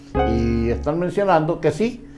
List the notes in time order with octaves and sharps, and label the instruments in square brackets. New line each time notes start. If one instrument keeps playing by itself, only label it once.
[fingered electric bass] C#2 C4 C#4 [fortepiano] G#4 C5 F#5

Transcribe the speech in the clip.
y están mencionando que sí,